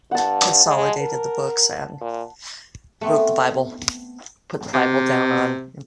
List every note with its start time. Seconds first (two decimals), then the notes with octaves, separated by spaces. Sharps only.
0.11 G2 F#5 A5
0.66 G#3
1.01 A#4
2.01 A#2
3.01 A3 B3 C4
4.74 C3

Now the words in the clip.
consolidated the books and wrote the Bible, put the Bible down on,